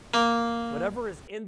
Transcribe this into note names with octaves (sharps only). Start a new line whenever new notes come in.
A#3